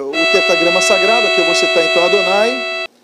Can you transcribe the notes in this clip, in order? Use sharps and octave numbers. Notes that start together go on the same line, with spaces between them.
F#4 E5